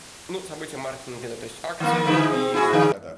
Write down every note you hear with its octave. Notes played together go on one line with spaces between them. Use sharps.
D#3 A#3
G#2 D3 E4
C4
E4 F#4 G#4
D3